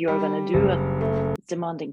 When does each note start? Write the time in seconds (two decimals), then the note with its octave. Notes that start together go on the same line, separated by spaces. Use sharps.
0.08 G3
0.54 F#1
1.01 A3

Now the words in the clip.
you're going to do a demanding